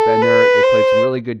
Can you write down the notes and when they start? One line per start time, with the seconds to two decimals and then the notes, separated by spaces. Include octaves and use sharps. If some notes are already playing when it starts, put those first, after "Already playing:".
Already playing: A4
0.22 B4
0.63 C5